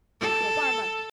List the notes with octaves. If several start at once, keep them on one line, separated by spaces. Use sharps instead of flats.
A4